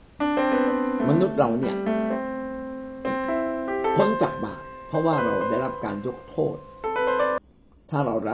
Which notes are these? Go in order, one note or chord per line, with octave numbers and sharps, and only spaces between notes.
D4
C4
B3
C4
A3
G3
A3
C4
C4
E4
G4
A4
C5
C5
C5
B4
C5
A4
B4
C5
D5